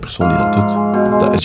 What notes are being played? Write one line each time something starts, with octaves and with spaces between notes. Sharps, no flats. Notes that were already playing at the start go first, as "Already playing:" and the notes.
G#2 F5
F3
G#2
G#3
B2
G#3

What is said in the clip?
persoon die dat doet. Dat is